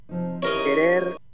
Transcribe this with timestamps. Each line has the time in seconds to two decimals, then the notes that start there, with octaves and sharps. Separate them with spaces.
0.09 C3 F3 D#4
0.42 C#4 D#4 E4 G4 A#4 C#5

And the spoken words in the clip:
querer